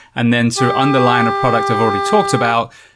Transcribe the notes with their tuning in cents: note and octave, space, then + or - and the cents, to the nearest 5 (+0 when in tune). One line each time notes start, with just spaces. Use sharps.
G4 +20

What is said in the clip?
And then to underline a product I've already talked about,